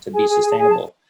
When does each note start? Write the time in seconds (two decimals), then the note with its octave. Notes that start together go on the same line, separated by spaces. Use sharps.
0.13 G#4 G#5
0.29 G#4 G#5
0.44 G#4 G#5
0.52 A5
0.59 G#4 G#5
0.70 A5